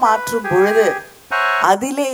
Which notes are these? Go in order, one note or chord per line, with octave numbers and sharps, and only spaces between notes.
B4
G4 G#4
C5 C#5 E5 F#5 G#5 A#5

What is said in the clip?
மாற்றும் பொழுது அதிலே